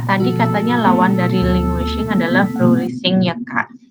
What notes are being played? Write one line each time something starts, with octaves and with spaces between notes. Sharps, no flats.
F3 F#4 A4
A3 B3 C#4
D2 A5
B6
F#5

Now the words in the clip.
Tadi katanya lawan dari languishing adalah flourishing ya Kak.